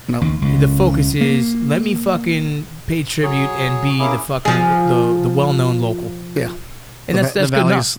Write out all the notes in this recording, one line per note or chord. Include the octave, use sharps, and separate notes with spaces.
D#2
C#2
A#3
F#3 G#4 C#5
A#3 C#4 E4 G#4 D6
F3 G#4